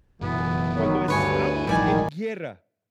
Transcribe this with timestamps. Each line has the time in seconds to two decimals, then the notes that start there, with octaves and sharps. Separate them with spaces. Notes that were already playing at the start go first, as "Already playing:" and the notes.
0.21 F#1 B2 E3 B3
0.74 D#3 F#3 B3
1.08 D2 G2 D3 B4 C#5 G#5
1.67 E1 A1 D#3 F3 G3 E4 D5 G#5